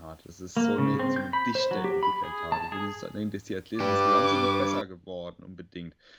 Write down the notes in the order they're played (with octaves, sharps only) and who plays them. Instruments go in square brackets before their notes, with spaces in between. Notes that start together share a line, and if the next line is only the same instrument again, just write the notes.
[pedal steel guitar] A#3
C#3
C4
G6
B5
C5
F#3
G4
B5
G#4
A5
G#4
[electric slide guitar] D4 G4 [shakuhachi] B4 [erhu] D6